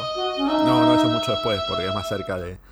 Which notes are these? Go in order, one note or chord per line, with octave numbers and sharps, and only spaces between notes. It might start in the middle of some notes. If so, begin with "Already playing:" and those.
Already playing: D#5
F#4
C#4
D#4 E5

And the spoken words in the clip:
Capa. No, no, eso es mucho después, porque es más cerca de.